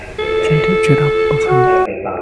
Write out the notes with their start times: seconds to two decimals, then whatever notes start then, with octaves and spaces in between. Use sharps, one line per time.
0.19 A4
1.48 F#4